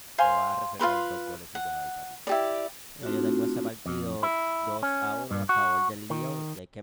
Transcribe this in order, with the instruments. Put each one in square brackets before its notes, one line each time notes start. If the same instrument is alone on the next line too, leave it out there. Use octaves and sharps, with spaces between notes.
[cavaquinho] C5 F5 G#5 C6
F4 A#4 B4 C6
F#5
E4 G4 D5
[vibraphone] A3 C4 D4 D#4 F4 F#4
[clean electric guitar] F2
E4
C#4
G2
F#4
D#3